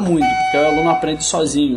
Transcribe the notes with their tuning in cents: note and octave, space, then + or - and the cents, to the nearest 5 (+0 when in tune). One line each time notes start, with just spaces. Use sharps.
F#5 +30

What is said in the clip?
muito, porque o aluno aprende sozinho.